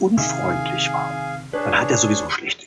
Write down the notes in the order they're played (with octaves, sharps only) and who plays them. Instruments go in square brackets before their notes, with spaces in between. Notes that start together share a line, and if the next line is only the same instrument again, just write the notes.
[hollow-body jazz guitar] C3 D#3 E5 [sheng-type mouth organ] G#4 F5 G#5
[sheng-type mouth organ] D4 G#4 C#5 [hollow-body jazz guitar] B4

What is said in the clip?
unfreundlich war, dann hat er sowieso schlechte